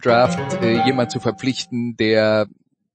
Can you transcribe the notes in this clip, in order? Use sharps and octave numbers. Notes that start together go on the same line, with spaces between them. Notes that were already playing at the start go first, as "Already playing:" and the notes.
F#3
F3
C#3
F#3
F#3
D#3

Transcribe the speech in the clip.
Draft äh, jemand zu verpflichten, der